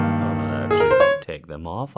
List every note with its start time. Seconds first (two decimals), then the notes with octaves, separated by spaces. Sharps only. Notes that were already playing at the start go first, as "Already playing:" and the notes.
Already playing: G2 D#3 A#3
0.71 G#4
0.80 A#4
0.91 C5
1.00 C#5